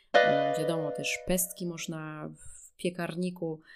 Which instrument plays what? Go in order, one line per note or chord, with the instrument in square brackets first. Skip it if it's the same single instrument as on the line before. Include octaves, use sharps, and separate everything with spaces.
[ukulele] B4 D5 D#5 F5